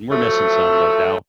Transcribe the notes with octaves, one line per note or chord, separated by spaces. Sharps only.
F3 F#3 A3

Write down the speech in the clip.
And we're missing some, no doubt.